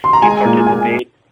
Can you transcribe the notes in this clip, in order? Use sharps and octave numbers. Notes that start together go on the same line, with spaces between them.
C6
A#5
G#3 G#5
A#2
A#2 G#5